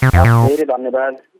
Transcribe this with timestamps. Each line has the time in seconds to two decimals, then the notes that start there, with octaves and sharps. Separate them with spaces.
0.02 C3
0.13 F2
0.25 A#2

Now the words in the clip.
हस् धेरै धन्यवाद।